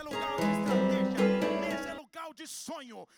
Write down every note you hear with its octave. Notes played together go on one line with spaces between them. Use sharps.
C#4 G#4 A#5
E3 G#3
F#2 G3 B3 C4
G3 C#4 F4 A4 B4
A3 B3 D4 E4 G#4 C#5
C#4